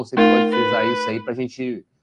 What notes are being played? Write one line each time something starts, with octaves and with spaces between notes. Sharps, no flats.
A3 D#4 F4 A#4
B4